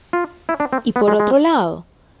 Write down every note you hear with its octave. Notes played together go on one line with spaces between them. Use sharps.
F4
E4
D4
C4
B3
G#3
G#3